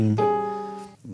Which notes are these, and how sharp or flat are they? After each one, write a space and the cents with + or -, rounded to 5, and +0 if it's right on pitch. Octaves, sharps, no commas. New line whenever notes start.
G3 +0 C#4 +0 G#4 +0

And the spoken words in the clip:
Hmm. Tak...